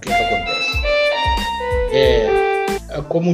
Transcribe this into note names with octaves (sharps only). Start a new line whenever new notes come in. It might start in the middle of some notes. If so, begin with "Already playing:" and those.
F5
E6
D5
A#5
B4
A4
G4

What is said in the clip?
que, é que acontece? É, como